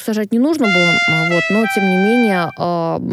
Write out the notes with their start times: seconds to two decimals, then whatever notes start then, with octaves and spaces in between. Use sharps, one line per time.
0.64 F5
1.30 E5
1.64 G5